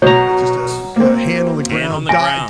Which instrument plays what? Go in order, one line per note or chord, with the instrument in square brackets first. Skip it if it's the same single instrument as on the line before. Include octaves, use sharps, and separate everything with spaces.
[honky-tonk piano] B2 [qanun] F#3 A#5 [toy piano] C#5
[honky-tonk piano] A#3 C4
[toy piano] G#5 [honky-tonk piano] A#6